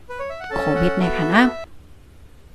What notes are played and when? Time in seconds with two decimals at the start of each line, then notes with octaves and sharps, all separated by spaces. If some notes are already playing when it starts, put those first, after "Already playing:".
0.09 B4
0.19 C#5
0.30 E5
0.40 F#5
0.50 C#4 A4 A5
0.75 F#5
1.00 B3 F#4 A4 E5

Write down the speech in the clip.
โควิดเนี่ยค่ะนะ